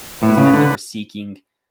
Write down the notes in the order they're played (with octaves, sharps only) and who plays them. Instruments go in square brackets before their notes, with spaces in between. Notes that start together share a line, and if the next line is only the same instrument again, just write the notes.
[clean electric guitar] A2 [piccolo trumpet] B4
[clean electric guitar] C#3
D3